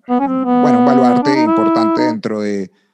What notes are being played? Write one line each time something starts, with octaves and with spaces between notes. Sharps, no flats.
B3
C#4
C4
B3
D4
D#4
E4
D#4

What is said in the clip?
bueno, un baluarte importante dentro de,